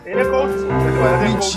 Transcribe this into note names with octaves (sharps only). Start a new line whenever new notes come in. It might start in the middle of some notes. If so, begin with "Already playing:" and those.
G3 C5
G3
C2
B2 C5